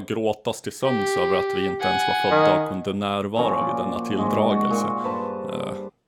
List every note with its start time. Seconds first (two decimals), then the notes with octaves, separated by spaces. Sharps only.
0.85 G4
1.81 F#5 G#5
2.31 D#3
3.36 A#2 F3 C#4 F#4
3.62 D5
4.17 G#2 G#3 F#4
4.50 F#4
4.71 A#2
5.04 G2 B4 C5 A5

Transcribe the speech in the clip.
gråta oss till sömns över att vi inte ens var födda och kunde närvara vid denna tilldragelse. Uh,